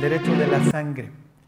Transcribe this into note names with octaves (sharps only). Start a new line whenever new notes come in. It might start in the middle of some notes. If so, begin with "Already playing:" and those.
Already playing: F4
D3 F3 A#3 F#4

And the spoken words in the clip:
derecho de la sangre.